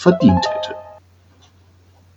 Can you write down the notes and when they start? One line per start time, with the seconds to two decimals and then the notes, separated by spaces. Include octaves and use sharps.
0.12 E5
0.20 C5
0.29 G#5
0.37 A5
0.46 D#5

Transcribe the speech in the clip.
verdient hätte.